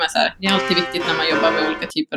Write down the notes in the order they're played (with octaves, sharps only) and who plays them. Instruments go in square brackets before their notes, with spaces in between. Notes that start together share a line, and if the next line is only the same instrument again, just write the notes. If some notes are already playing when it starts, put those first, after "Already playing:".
[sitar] C3 [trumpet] C4
[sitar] C3 A#3 [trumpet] F4
[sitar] G#2 B2